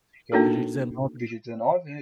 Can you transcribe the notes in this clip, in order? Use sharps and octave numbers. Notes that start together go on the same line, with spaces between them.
A#3 D4 D#4 F#4 A4 A#4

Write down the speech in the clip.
Que era A do G19. VG19, né?